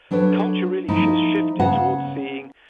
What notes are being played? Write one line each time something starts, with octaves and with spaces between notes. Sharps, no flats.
F#3 D4 A4 B4 C#5
F3 A3 D#4 E4
C#3 B3 C#5 F5 F#5 A5